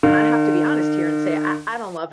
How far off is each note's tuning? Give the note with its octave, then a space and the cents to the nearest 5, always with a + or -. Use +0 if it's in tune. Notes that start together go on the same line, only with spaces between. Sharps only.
D#3 -45 F5 +0